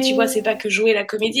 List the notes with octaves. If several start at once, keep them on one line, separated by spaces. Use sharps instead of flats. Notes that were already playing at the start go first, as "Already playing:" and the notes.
Already playing: C4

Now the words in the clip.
Tu vois, c'est pas que jouer la comédie.